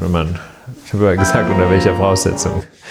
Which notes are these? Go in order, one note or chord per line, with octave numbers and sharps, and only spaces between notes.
F3 A#3 E4 G5
A#5
C#3 G3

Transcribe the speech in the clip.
wenn man, ich habe ja gesagt, unter welcher Voraussetzung.